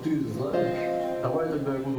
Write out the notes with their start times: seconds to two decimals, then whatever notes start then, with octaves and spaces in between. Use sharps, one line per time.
0.53 F4 C5 D#5 F5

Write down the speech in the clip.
ты знаешь, давай тогда я буду